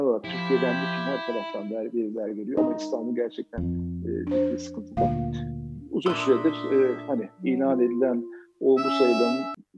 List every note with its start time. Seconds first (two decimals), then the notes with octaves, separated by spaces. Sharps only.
0.25 F3 E4 G4
2.57 D#4
3.58 F2
4.27 D4 C5
4.97 D2 A#2 F5
6.06 A#2 A3 D4 D#5 E5 C6 D#6 E6
7.38 F#3
7.67 F4
8.77 C#4 E5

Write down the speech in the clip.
olarak Türkiye'den bütün her taraftan veriler geliyor ama İstanbul gerçekten e, ciddi sıkıntıda. Uzun süredir e, hani ilan edilen olgu sayılarının